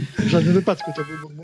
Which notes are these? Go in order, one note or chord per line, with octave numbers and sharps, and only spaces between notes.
A2 C3 D#3 G#3 A3
E5 G#5
C#6 E6 G6 G#6 C7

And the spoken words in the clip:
w żadnym wypadku to był